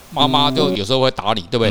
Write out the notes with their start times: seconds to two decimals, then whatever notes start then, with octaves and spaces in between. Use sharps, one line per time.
0.19 C3
0.57 F#3 C#4